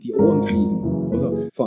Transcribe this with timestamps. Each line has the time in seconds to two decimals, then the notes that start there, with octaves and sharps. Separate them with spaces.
0.13 A4
0.18 G#1 G#2 F3 A#4
0.49 G#1 G#2 F3
0.80 F#1 F#2 C#3 E3
1.11 F#1 F#2 C#3 E3 B4
1.22 B4
1.32 G#4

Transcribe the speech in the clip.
die Ohren fliegen oder? Vor